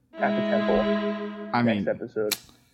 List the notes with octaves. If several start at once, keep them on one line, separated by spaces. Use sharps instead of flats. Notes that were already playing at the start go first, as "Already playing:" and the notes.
G#3 E4